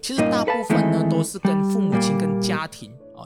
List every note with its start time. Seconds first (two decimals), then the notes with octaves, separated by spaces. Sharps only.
0.18 G2 A#2 A#3 C#4 D#4
0.47 A4 B4 F5 A5
0.70 D#3 E3 G#3 A3 C4 D#4
1.45 G3
1.92 A#2 G3 A#3